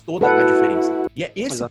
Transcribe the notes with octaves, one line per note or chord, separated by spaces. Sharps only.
E4 F#4 A4 B4 F#5